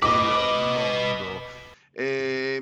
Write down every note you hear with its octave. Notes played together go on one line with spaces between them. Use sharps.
B4 D#5 D6